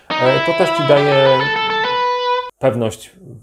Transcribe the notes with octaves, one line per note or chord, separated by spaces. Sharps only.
D#4
E4
G4
A4
B4
A4
A4
A4
B4